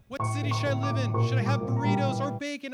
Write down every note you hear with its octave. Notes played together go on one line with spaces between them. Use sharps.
A2 C#6
A2
C#6
A2
D6
A2
A#2 C#6
G3
D6
A#2
A#5
G3
E3